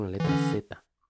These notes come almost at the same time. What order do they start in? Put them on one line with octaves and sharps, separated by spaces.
E3 D3 C#4